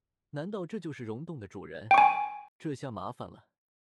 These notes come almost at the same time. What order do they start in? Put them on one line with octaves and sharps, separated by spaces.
G5 C#6 G#5